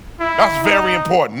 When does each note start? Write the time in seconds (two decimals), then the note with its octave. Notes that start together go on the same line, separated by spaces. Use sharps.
0.20 E4
0.64 D#4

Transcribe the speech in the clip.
That's very important.